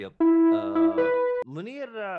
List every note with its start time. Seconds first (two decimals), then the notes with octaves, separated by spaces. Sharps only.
0.20 E4
0.75 E4
0.98 B4